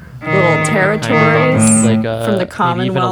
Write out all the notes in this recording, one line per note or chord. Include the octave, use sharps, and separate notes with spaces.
D#3
D#3
A2